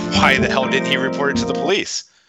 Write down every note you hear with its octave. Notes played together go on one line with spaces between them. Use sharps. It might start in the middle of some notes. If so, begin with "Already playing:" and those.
Already playing: F3 A3 D4 A4
G3
A3
F3 C4 D#4 A#4
A#3